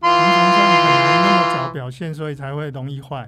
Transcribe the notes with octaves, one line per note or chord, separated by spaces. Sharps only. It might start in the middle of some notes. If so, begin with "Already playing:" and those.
E3 F4 C6